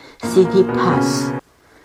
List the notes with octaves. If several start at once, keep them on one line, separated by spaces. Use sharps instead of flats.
A#1 A#2 F3 A#3
A#3
B2 B3
C#3 C#4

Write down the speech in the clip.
City Pass，